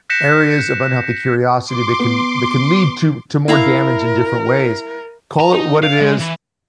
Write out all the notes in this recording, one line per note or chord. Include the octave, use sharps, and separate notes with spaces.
F#6 G6 A#6 B6 C#7 E7
C6 D6
B3
E4 A#4 F5 A#5
A#5
D#4
F5
G#3
E3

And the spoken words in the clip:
areas of unhealthy curiosity that can that can lead to to more damage in different ways. Call it what it is.